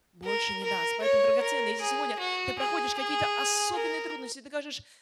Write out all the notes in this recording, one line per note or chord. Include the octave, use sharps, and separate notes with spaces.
A#4
A#4
C#5
A#4
G#4
F#4
G#4
G#4
A#4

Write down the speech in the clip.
Больше не даст. Поэтому, драгоценный, если сегодня ты проходишь какие-то особенные трудности, ты кажешь,